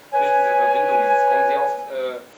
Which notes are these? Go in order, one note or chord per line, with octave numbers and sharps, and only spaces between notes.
B4 C#5 G#5